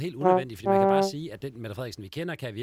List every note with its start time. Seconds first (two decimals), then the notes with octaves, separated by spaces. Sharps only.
0.23 F#3
0.66 G3